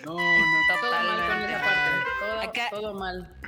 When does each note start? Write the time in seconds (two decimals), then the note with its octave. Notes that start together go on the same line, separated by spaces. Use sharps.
0.19 B5
0.74 D5
1.29 F#4
1.62 B4
2.05 C5